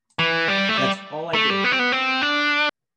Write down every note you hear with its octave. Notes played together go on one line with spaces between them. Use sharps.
E3
G3
A3
G3
A3
G3
B3
C4
B3
C4
D4